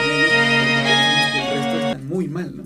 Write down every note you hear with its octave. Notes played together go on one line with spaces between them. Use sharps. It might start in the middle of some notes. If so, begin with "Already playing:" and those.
Already playing: A#4 D#5
C#3 A#3
D#5 G#5
C#3 A#3 C#5 F#5